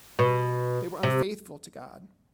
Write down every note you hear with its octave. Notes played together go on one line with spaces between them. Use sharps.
B2
C3